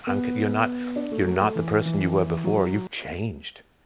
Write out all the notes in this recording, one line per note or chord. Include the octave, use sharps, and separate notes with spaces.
B3
D4
A3
F#3
A3
E3
E3
F#3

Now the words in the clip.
I'm, you're not you're not the person you were before. You've changed.